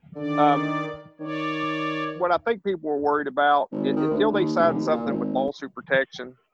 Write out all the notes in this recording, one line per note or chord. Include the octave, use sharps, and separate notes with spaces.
D3 D#3 D5
D#3 C#5 D5
G#1
D#3
D2
D#2
F1
D#2
A#2
G#1